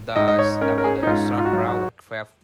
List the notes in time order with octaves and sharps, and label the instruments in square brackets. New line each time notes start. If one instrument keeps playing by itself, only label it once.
[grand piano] G#2 D#5
D#5
C#5
C#4 A#4
A#4
G#4
D#4
G#2 F4
F4
F#4
F#3 F4
F#4